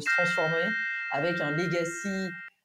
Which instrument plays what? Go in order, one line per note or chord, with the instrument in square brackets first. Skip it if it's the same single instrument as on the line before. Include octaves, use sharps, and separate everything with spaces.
[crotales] F6 G6 A#6 C7 E7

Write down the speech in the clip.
se transformer avec un legacy euh,